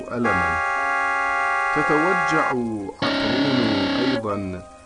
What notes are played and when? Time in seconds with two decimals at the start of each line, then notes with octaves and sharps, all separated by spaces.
0.24 G4 C#5 F5 G#5
3.02 C#4 D#4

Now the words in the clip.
ألما. تتوجع عقرون أيضا